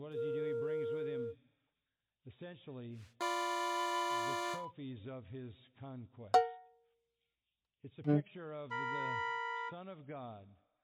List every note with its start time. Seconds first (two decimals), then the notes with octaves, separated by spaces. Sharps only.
0.13 A#4
3.21 F4 D5 B5
6.34 A#4 F#5
8.06 D3
8.71 A#4 B5